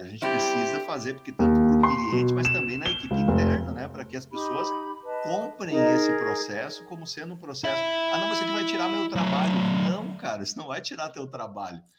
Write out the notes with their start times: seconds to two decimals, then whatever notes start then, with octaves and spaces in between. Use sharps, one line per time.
0.22 G3 C4 E4 G4
1.39 D#2
1.83 C6
2.12 B2
2.45 E7
2.86 G7
3.11 C#2
3.28 F1
4.32 D#4 G4 B5
5.05 B4 D#5 A5
5.71 D#4 G#4 A#4
7.64 E4 E5
9.15 F#3 A3